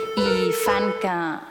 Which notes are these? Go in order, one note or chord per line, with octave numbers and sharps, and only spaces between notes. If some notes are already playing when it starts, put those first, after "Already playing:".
Already playing: A4
B4
A#4
B4